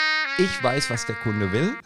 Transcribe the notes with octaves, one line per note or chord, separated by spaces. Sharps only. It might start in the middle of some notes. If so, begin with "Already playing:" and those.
Already playing: D#4
C#4
C4
A#3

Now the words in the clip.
Ich weiß, was der Kunde will.